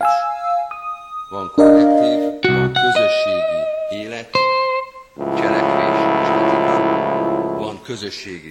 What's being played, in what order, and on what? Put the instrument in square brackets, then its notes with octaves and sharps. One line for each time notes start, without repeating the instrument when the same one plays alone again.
[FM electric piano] F5 G#5 E6
D#6
D4 A#4 D5 D#5 F5
[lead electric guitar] C2 F#4
F#5
D#5
C5
[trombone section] C#2 A2 F3 F#3 E4